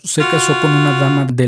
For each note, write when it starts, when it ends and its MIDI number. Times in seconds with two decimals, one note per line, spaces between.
0.20 1.23 65
0.20 1.23 66